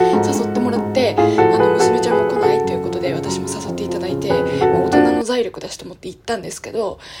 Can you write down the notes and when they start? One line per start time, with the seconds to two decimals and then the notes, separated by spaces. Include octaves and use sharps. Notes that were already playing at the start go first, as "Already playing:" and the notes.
Already playing: F3 F#4 A4
0.13 G#2
0.35 G#2
0.55 G#2
0.76 G#2
0.97 G#2
1.17 A2 F4 G#4
1.38 F3 F#4 A4
1.59 F3 G#4 B4
1.79 F3 F#4 A4
2.01 F3
2.11 G#4 B4
2.22 F3
2.36 G#4
2.43 C#3 F#4 A4
2.64 F#2
2.84 F3
3.05 C#3
3.25 F#2
3.47 C#3
3.68 F2
3.89 F3
4.09 C#3
4.30 F2 G#4 B4
4.51 C#3
4.61 F#4 A4
4.72 F2
4.92 F3 D4 F#4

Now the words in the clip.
誘ってもらって、あの、娘ちゃんも来ないということで私も誘っていただいて、まあ大人の財力だしと思って行ったんですけど、